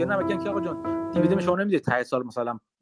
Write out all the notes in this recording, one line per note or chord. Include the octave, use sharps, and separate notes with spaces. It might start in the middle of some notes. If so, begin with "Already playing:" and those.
Already playing: C3 F3
E4
E4
E4
F3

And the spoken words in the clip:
یا نه بگن که آقا جان دیویدند به شما نمیده ته سال مثلا